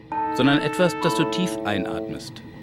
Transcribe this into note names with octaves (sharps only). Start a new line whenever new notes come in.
D#4 A4 A5
A2 B5 C#6